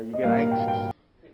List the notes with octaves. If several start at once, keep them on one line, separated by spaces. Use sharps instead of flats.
D#5
A#2 G3 A#3 F5
G5
F5
G5